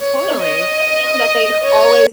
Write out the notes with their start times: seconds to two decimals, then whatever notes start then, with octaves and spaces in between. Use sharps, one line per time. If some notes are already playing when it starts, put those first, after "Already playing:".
Already playing: C#5
0.43 D#5
1.63 C#5